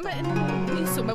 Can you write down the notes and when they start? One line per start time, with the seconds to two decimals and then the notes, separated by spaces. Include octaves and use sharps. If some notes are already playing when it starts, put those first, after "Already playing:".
0.12 C#3
0.24 F4
0.29 F#3
0.36 G#4
0.48 F#3 A#4
0.67 F#3 C5
0.86 C3 C#5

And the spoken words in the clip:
Ma, mm, insomma,